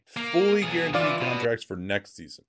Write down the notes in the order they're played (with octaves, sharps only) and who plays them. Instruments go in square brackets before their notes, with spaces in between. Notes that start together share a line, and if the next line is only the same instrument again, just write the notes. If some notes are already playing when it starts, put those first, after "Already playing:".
[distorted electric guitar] A#3
B1 G#4
[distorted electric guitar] E3 [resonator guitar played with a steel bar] F4 D5
[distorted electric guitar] B2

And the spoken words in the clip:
Fully guaranteed contracts for next season.